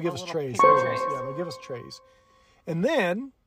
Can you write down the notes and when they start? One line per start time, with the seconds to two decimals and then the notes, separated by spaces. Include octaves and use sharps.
0.59 C5 C#6